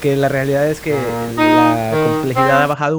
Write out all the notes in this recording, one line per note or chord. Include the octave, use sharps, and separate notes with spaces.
A#2
D#4
D#3
C4